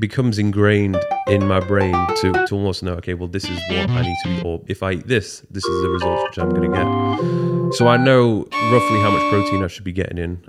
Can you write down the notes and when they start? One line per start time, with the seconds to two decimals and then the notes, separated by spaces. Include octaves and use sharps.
0.93 D5
1.11 G5
1.27 C5
1.41 C#5
1.61 C5
1.81 A5
1.93 G4
2.09 A4
2.34 F#4
3.44 D4
3.57 E5
3.70 G3
3.88 B2
4.03 G5
4.25 F3
5.64 F4 G4 A#4 C#6
6.01 G4 C5 D5 G#5 A#5 B5
6.41 E3 F#3 B3 F4 A#4
6.76 G#2 B3 C#4 G4 F5 C6
7.19 C3 E3 F3 F4
7.80 E3 G5 F#6
8.51 D4 C#6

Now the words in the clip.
becomes ingrained in my brain to, to almost know, okay, well, this is what I need to eat. Or if I eat this, this is the results which I'm going to get. So I know roughly how much protein I should be getting in.